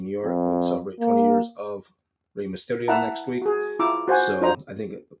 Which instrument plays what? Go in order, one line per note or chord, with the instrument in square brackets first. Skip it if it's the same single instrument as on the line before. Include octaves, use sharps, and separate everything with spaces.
[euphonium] F2
A#3
[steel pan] E4 E5 F#5 A5 A#5
F#4 G#4
E4 F4 A#5 D6 E6
F#4 C5 F#5 G#5
D4 F4 F#4 C5 D#5 A#5